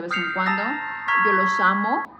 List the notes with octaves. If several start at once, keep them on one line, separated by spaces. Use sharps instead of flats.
D#6 F6 G6 C7 C#7 F7
A5 A#5 D#6 E6 A6 A#6
A#5 C#6 F6 G#6 B6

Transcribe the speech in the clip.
vez en cuando. Yo los amo,